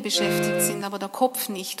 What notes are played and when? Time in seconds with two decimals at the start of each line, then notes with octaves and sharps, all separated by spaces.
0.14 D#3 G#3 F4 C5